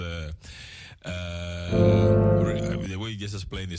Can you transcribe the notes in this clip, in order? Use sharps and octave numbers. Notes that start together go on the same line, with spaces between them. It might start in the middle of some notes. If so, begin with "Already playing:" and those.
G#1 F3 A3